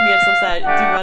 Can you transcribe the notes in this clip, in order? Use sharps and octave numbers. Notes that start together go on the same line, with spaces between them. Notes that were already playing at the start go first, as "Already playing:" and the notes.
Already playing: F5
A3 D4 G4 F#5